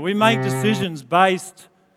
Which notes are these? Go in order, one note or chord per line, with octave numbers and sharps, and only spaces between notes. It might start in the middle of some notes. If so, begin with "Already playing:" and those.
C3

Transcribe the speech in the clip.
We make decisions based